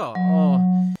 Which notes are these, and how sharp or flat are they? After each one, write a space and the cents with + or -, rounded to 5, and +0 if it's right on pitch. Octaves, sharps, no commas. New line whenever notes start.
F#3 -20